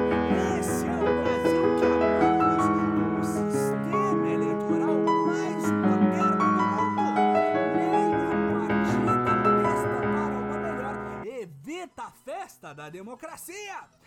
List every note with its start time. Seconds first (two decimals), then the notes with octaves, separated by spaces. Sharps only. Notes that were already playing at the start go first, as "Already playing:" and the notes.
Already playing: E2 G#3 B4
0.11 E2
0.30 F#3
0.48 E2
0.68 E2
0.87 E2
1.01 G#4
1.06 E2 B4
1.25 E2 B4
1.44 E3 B4
1.63 E2 G#4
1.82 E2 B4
2.01 G#3 E5
2.21 E3 F#5
2.39 G#2 E6
2.58 G#2 C#6
2.78 G#2
2.96 E3
3.16 G#2
3.36 G#3
3.54 C#3
3.73 G#3
3.93 G#3 C#6
4.11 E3
4.31 G#3
4.50 G#3
4.69 E3
4.87 G#3
5.06 G#3 B5
5.25 E3
5.44 G#3
5.64 G#2
5.83 F#3
6.01 F#3
6.20 G#2 E6
6.40 G#2 C#6
6.59 G#2 B5
6.78 G#2 B5
6.97 G#2 G#5
7.16 G#3 F#5
7.35 G#3 E5
7.54 E3 C#5
7.74 E3 F#5
7.92 G#3 G#5
8.12 C#2
8.31 C#2
8.49 C#2
8.69 C#2
8.88 B2
9.07 B2 E6
9.27 C#2 E6
9.44 G#3 E6
9.64 C#2 B5
9.84 C#2
10.02 C#2